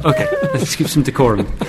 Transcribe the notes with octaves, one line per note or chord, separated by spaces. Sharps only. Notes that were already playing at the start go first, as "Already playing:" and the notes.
D#5
D5
C#5
C5